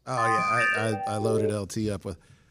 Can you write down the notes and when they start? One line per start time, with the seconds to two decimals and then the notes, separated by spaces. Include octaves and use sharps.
0.17 G5 C6 D#6 A6
0.35 D#6 D7
0.56 G6 A6 A#6 D7 E7 F7
0.75 A#4 B4 D5
0.92 G5
1.20 F#4 G4 A4 C#5 D#5